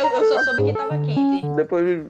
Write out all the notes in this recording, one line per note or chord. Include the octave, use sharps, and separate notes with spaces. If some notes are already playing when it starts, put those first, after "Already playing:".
A#5
A4
G6
G#2
A4
D3
C#4
D3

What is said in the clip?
eu, só acabou. soube que tava quente. Depois,